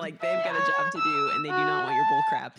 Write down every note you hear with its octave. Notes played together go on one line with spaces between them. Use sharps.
E5
C#5
E6
F#4
A5